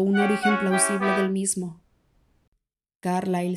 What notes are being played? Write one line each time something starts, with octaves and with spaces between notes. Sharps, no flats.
C#4 G4 F#5
C#4 F#4 F#5
C#4 E4 G4 G5
B3 E4 G4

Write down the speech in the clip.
un origen plausible del mismo. Carlyle